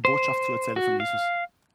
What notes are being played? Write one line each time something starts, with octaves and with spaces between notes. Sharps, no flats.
C5
F#4
F5